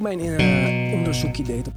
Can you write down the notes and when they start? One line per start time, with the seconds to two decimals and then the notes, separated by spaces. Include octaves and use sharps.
0.39 B2 F#3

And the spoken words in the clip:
mijn onderzoekje deed op